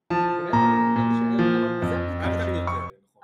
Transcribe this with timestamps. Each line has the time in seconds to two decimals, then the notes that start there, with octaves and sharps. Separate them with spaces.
0.10 F3 A5
0.53 A#2 A#5
0.96 A#2
1.39 F3
1.82 F2
2.24 F2
2.67 C#6